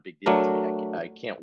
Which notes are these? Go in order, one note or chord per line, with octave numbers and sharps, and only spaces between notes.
F#3 A3 D4 A#4